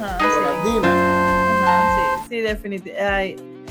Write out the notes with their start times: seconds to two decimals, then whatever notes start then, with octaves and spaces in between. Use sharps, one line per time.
0.19 D#4 G#4 B4
0.83 F#2 C4 D4 F4 C5
1.66 A5 A#5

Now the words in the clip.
por Andina. Ajá, sí, sí, definitivamente.